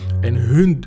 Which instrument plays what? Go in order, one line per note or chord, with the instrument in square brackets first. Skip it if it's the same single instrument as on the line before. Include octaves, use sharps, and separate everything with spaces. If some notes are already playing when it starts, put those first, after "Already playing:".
Already playing: [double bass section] F#2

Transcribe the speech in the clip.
En hun,